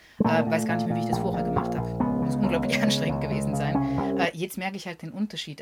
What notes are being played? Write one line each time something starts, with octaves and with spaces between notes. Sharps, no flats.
G#3
A#2 A3
A#2
A#2
A#2
A#1
A#2
A#1
A#1
C#2 B3
C#3
C#2
C#2
C#3
C#2
C#2
C#3
C2 C#4
C2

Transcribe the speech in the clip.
Äh, weiß gar nicht mehr, wie ich das vorher gemacht habe. Muss unglaublich anstrengend gewesen sein. Äh, jetzt merke ich halt den Unterschied.